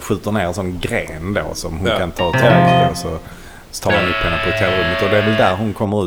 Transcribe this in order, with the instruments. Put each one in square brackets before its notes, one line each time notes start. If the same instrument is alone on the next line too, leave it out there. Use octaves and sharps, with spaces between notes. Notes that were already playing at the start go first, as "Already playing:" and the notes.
[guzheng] A#5
C3
F3
D#5
[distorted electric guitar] C#5 E5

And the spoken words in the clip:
skjuter ner en sån gren då som hon Mm. Ja. kan ta tag i. Och så, så tar han upp henne på hotellrummet. Och det är väl där hon kommer